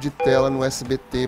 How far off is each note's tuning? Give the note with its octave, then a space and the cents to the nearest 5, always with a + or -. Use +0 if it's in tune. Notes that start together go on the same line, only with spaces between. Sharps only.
B4 +0 G5 +40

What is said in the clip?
de tela no SBT